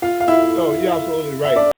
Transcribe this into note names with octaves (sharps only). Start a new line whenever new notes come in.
F4 F5
F5
E4 E5
E5
D4 D5